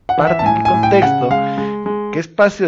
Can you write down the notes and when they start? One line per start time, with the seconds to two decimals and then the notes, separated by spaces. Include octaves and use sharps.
0.09 F#5
0.18 E3
0.27 E5
0.39 A5
0.45 A2 G#5
0.65 G#5
0.74 A2
0.83 G5
1.02 C#3 F#5
1.31 G#3 F5
1.58 G#3
1.86 G#3